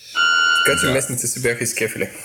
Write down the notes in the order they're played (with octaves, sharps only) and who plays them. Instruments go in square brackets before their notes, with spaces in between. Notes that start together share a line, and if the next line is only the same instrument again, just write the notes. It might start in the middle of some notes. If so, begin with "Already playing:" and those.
[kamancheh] F6 F#6